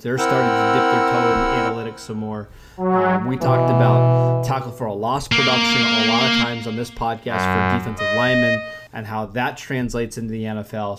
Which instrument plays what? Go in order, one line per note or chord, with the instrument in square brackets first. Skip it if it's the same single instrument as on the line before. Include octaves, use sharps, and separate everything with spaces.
[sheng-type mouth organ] C4 E4 A#4 F#5 G5 E6
[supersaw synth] F#3
[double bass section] B2 [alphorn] E3
[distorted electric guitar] A#3
[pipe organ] F#2
D#5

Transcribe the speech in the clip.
They're starting to dip their toe into analytics some more. Uh, we talked about tackle for a loss production a lot of times on this podcast for defensive linemen and how that translates into the NFL.